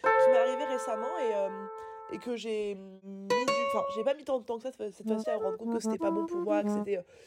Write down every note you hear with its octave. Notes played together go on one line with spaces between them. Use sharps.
A4 C5
B4
C#5
A3
D#5
A4
A#3
A3
E4
F4
D#4
G#3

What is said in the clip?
qui m'est arrivée récemment et euh, et que j'ai mis du, enfin, j'ai pas mis tant de temps que ça cette fois-ci à me rendre compte que c'était pas bon pour moi, que c'était euh,